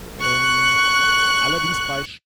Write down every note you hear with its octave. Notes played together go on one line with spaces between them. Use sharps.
C#6 F#6